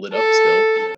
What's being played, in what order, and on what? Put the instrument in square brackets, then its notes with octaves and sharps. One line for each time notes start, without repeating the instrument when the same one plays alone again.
[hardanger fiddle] A4